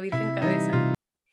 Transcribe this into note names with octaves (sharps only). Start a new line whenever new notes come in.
C3 E4
E3 G3 D#4
C3 F4